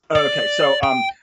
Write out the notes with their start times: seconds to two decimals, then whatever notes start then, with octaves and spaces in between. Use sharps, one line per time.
0.16 D5
0.83 G5